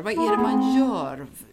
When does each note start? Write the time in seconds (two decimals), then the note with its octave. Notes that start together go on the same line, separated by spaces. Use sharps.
0.17 E4
0.27 G#4
0.37 B3
0.47 C4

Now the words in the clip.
Vad är det man gör